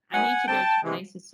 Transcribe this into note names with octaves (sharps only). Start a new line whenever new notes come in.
F#3 B3 D#4 F#5 G#5
D3 G3 C4 G5 A5
C3 E3 G#3